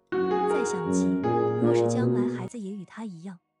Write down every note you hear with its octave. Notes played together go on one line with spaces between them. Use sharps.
F#2 F#4
G#4
A#4
F#2
A#2 G#4
A#2
B2